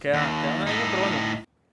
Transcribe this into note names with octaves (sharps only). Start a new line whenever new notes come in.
D#2
A2 D#4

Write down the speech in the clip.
Queda, queda un año, pero bueno,